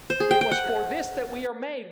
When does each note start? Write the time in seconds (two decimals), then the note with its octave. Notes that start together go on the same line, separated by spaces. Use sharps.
0.10 C5
0.20 G#4
0.31 G5
0.41 G5
0.51 F#5